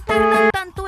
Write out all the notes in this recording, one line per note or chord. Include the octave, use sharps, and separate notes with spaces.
A3 G#4
A3